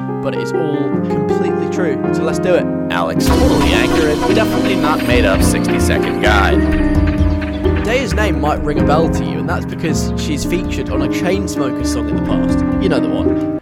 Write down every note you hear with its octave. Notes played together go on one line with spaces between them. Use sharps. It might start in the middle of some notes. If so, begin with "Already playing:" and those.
Already playing: C3 G3 G4
G#4
A#4
G4
D4
G2 F3 G#3
G#4
G4
F4
D#4
F2 D#3 G#3 F4
D#4
C4
F2 D3 F3 G#3 C4
D4
F4
A#2 G3 D#4
C4
D4
C4
A#2 F3 G#3 D4
F4
G4
F4
G2 D#3 G3 D#4
D4
G2 D#3 G3 D4
D#4
F2 C3 D#3 G#3 C4
A#2 F3 G#3
D4
D#4
G#2 D#3 G#3 D4
D4
D4
F2 C3 D#3 D4
C4
D4
C4
D#4
G2 D#3 G3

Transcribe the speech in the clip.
but it is all completely true. So let's do it. Alec's, totally accurate, definitely not made up 60 second guide. Daya's name might ring a bell to you, and that's because she's featured on a Chainsmokers song in the past. You know the one.